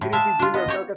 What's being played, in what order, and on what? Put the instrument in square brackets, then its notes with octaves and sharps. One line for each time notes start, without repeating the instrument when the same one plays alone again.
[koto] A2
[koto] G#3 E5 F5 [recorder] A5
[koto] D4 F4
[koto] B3 [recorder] D#5
[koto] G4 C#5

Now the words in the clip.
Griffey Jr. creo que